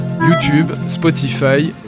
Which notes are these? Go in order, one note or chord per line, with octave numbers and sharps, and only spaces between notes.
E4
E5
C#4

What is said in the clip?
YouTube, Spotify,